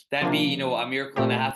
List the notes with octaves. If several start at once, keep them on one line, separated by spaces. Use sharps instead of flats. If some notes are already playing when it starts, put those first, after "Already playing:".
C3 F3 A#3 D4
A#2 A3 C4 G4